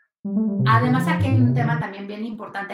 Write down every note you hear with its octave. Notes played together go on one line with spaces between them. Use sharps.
G3
A3
G3
C3
A#2
D3
F3
F3
G2
A2
A#2
C3
D3
D#3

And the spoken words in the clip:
Además, aquí hay un tema también bien importante.